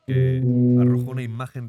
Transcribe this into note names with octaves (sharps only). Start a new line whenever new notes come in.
C3
B2